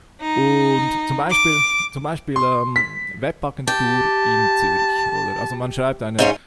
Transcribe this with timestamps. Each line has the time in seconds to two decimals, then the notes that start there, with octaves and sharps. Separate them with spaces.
0.22 D#4
1.30 D6
2.36 C6
2.76 B6
3.68 G4 A5
6.19 G#2 C#4 F4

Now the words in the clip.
und zum Beispiel, zum Beispiel ähm, Webagentur in Zürich, oder? Also man schreibt einen